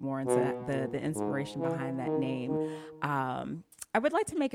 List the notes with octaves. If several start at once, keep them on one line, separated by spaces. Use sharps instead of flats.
B2
A#2
G#2
E3
D#3
D#3